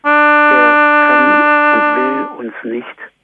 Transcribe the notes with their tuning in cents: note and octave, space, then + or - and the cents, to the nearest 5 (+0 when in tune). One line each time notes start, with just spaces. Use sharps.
D4 +15